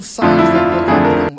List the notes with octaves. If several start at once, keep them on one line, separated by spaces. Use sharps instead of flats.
F2 D3 F3 A3 D4 F4
E4
F4
F4
F2 D3 F3 A3 D4 G#4
A#4